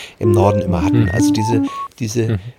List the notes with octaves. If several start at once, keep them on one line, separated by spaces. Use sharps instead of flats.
F4
C5
F3
D4
A#6
D4
A5
C#4
C#6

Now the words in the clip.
im Norden immer hatten. Mhm. Also diese, diese, mhm